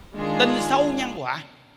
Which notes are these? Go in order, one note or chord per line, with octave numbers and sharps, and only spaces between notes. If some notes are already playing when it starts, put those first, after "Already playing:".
D#3 G#3 D4 F4 G#4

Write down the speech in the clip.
tin sâu nhân quả.